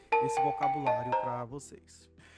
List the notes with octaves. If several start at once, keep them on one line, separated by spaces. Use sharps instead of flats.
A#4 A5
G5
G5
D#5 A5
C5 A#5